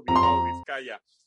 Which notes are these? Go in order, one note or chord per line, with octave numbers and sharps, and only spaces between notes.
F2 A#5
C6
A#5